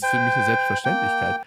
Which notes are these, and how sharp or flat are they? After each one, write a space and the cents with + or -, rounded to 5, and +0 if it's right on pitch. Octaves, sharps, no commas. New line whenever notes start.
C5 -35 G5 +15
A#3 +0 G5 -5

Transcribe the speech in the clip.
ist für mich eine Selbstverständlichkeit.